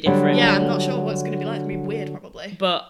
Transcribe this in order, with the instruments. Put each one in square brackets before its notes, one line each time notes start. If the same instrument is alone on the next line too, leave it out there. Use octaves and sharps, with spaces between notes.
[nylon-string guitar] D3 F#3 G3 D4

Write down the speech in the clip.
different. yeah, I'm not sure what it's going to be like. It's going to be weird probably. But